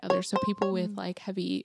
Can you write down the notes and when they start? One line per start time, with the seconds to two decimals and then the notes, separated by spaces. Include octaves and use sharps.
0.10 C#5
0.36 C5
0.62 C#5